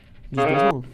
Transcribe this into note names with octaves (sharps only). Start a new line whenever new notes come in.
C#3
D#3
C#3